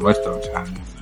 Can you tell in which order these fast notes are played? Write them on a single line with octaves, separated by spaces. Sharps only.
G#4 C5 E5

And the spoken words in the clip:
nuestro. O sea,